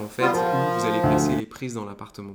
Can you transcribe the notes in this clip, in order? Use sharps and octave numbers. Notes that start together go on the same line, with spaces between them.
G3 B3 F4
F3 A#4
D2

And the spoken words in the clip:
en fait où vous allez placer les prises dans l'appartement.